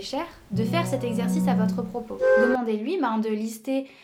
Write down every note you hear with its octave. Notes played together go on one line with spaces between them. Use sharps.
B2 F#3
F#4 G#4 A#4 C5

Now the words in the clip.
chère de faire cet exercice à votre propos. Demandez-lui ben, de lister